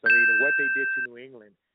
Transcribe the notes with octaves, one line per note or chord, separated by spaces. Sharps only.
G6 E7